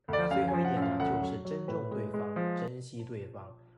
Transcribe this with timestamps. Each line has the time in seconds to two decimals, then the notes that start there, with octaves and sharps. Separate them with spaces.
0.08 D2 D5
0.30 F#2 F5
0.48 G#5
0.53 F3
0.65 F#5
0.77 F#2
0.82 F5
0.99 D2 F#5
1.22 F#3
1.45 F#3
1.68 A2 B4
1.91 G#3
2.14 G#3
2.36 F3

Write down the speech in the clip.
那最后一点呢，就是尊重对方，珍惜对方。